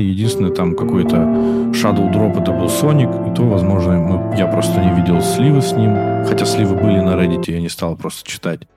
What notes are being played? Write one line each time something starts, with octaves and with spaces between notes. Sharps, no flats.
G3
G3
A#2
A#2 E5
G3
G3
F3 F5
E5
F3
E5
A2
C5
A2 D5
F3
F3
F3 D5
F3
A2
A2 E5
F3
F5
F3
G3 F5
G3
F5
A2
F5
A2 F5
G3
F5
G3
F3 E5
F3
C5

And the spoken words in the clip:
Единственное, там какой-то Shadow Drop это был Sonic, и то, возможно, мы, я просто не видел сливы с ним. Хотя сливы были на Reddit, я не стал просто читать.